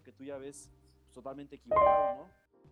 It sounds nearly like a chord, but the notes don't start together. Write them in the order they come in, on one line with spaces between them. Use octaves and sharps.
D#5 C6 D5 G5